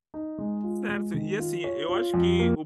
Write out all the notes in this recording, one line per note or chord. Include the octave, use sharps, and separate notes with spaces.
D#4
G#3
F4
G#3
D#3
F4
C#5
F4
F2
A#3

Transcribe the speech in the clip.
Certo, e assim, eu acho que o